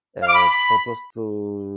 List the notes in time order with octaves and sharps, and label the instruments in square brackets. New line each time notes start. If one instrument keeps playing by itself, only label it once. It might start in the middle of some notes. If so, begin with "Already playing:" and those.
[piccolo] F5
D6
B5